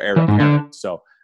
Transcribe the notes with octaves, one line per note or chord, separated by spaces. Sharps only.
E3
G#2
D3